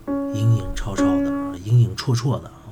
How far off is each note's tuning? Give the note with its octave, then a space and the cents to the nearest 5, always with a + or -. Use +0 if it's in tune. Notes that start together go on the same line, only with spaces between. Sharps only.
C#4 +10
C#4 +20